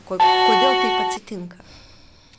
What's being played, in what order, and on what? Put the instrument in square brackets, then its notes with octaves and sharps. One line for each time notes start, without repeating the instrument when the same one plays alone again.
[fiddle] F#4 [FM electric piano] A5